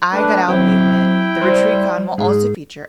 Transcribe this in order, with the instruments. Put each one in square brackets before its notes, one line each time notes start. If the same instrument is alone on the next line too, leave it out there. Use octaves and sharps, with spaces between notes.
[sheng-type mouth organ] A3 D4 B4
[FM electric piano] F#3 C4 [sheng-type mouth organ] E4 G5
[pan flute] G3 [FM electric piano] C5
[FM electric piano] G#2 [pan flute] G#4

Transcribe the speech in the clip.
I Got Out movement, the retreat-con will also feature